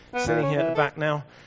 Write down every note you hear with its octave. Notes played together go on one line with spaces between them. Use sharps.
B3
A#2
C#4
E3
A4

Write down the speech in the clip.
sitting here at the back now.